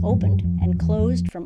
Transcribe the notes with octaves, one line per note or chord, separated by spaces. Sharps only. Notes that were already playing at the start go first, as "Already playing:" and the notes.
Already playing: F2
G#2
G2
F#2
F2
F2
E2
F2